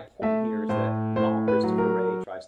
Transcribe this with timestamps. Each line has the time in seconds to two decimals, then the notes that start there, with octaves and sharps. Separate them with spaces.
0.22 A3 E5
0.69 A2 C5
1.16 A2 C5
1.48 B4
1.63 F#3
1.78 A#4